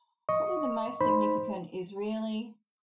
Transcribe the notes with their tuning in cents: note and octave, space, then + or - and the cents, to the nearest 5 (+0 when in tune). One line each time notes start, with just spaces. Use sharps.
D#5 +0 C#6 +0
D#4 +0 C5 +0 B5 +0